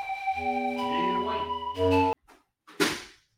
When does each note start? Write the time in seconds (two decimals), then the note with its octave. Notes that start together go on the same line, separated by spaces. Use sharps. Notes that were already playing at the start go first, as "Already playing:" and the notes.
Already playing: G5
0.29 E2
0.78 B5
1.74 F#2 B5
1.91 A5